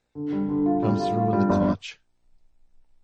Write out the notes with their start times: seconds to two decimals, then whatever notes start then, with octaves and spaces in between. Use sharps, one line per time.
0.15 D3
0.33 G3
0.49 D3
0.66 F4
0.83 G3
1.00 F4
1.17 F4
1.33 G3
1.50 G1